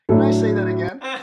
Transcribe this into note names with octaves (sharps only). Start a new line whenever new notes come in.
A2 F#3 A3 D4 A4